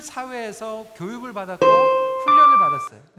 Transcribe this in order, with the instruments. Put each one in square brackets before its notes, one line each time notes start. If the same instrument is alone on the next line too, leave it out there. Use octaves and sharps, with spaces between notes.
[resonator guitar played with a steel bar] C5
[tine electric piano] D6